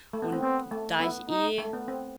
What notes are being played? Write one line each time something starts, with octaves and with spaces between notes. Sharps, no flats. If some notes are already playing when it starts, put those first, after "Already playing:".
A3
B3
C4
B3 C4
A3
B3 E4
D#4
A3
B3
C4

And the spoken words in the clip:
Und da ich eh